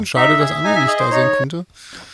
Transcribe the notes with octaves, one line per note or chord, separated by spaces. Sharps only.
D#4 E5
G#4
D#4 G#5
E5
G#4 D#5
C5
D#4 C#5